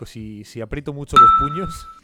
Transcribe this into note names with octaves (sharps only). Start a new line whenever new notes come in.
E6